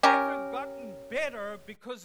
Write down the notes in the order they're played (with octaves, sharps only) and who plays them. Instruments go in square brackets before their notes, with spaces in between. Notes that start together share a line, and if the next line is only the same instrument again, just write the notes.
[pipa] C#4 G4 A#4